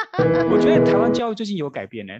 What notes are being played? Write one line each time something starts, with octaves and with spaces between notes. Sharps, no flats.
E3
G#3 B3
E3
G#3